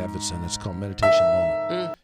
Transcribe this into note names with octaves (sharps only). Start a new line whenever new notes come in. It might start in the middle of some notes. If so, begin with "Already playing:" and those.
Already playing: G#2
E5